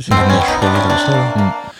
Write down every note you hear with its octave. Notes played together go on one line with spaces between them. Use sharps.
C4
B2
C#4
B3
D#4
C3 D4
C#4
C3 D4
A#3
A#3